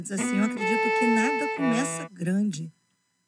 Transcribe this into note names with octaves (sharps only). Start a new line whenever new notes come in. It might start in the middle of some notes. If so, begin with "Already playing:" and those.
B3
A4
E3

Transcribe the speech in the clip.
diz assim: Eu acredito que nada começa grande.